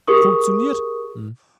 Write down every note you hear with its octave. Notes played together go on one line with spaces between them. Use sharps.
G4 G#4 A#4 C#6 D#6